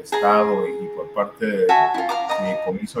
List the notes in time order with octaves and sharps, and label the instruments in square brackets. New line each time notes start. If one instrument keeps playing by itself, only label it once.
[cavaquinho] G#4 A#5
F#4 E5 G#5 A5
E4 F4
F5 A#5 D6
D#5 A#5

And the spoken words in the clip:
Estado y, por parte del fideicomiso